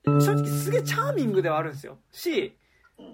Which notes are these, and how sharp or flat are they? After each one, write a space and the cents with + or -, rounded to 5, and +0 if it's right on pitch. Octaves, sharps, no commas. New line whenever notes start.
D3 -30 E6 +0